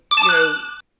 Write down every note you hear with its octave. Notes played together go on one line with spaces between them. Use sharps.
D6
A5
D6
F#6